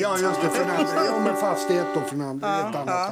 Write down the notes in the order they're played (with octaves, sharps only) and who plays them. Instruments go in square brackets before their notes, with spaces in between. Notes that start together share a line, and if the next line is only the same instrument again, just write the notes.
[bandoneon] D4 F#4 G4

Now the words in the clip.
Ja, just det. Från andra, ja, men fastighet då från andra, Ja, ett annat ja.